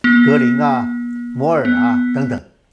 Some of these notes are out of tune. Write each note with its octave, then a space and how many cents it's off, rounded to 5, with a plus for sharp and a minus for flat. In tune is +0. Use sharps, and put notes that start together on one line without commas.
B3 -45
B3 +0